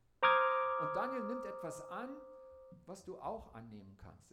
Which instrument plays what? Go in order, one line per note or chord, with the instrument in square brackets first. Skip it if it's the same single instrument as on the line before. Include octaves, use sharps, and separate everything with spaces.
[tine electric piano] C5 A#5 D6 D#6 F6 G#6